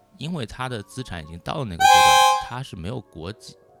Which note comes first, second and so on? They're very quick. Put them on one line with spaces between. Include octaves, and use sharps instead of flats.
G5 G#5 C5